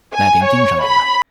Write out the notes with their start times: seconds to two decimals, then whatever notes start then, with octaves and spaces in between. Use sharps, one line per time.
0.13 G#5
0.46 C#5
0.85 B5